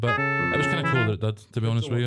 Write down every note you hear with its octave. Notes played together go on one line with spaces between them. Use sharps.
G#4
C#3 A4
F2
C#3
E3 E4
F4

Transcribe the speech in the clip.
But it was kind of cool that it did, to be honest with you.